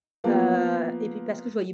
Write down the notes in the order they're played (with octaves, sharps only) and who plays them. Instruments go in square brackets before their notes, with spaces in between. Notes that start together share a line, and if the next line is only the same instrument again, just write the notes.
[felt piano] F3 A#3 B3